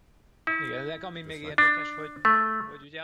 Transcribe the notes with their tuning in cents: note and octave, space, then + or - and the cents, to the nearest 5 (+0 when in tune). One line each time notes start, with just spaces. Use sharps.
E4 -40
D4 +15
A3 -5